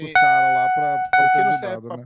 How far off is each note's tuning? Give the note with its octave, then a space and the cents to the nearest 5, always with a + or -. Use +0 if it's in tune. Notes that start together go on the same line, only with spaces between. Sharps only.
F#5 +5
F#5 +10